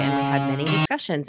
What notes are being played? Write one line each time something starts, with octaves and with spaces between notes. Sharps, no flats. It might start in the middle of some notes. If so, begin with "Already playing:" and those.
Already playing: C#3
D#3